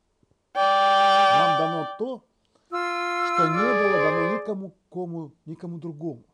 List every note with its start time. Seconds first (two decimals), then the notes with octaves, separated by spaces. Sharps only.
0.56 D5 G5
2.71 F4 E6
3.55 G#4 D5
3.96 C5